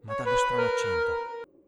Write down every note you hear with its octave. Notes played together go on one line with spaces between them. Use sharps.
C#5
B4
A#4